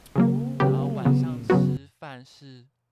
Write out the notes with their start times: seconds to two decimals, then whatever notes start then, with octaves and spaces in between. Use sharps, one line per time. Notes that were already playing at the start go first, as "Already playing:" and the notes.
0.16 C#3 F#3 A#3
0.60 C#3 F#3 B3 G4
1.05 C#3 F#3 B3
1.50 C#3 F#3 B3 F#4